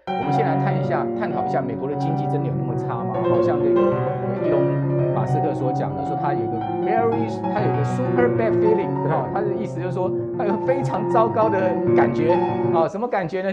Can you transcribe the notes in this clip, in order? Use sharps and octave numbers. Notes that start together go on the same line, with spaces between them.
F#3 G5
C#3 F#5
C#3 F5
F#5
F#3
G3 F5
A#2
A#2
G3
F5
F#3 F#5
C#3
C#3
F#3
C#3 F#5
G5
G3 F#5
C#3
E3
F#3
B2
B2
F#3
F3 C#5
C5
A#2 C#5
A#2
F3
G3 C5
B2
B2 C#5
G3
F3 D5
D#5
C#3 D5
C#3
F3
D5
C3 D#5
F#3
C3 F#5
D#3
C#3 F#5
G3
C#3 F#5
F5
E3 F#5
F3 F#5
A2 F#5
A2 F#5
G5
F3
F#3 F#5
A2
A2 G#5
F#3
F#3 G#5
B2
B2
F#3
F3
A#2
A#2
F3
F#3 A5
C#3
C#3 A#5
F#3
F3
C3
C3
F3
F3
A#2
A#2
F3
F3 A5
C3
G#5
C3
A#5
F3
F#3 A#5
A2
A2 A5
F#3
F3
A#2
A#2
F3
A5
F#3 G#5
A#2
A#2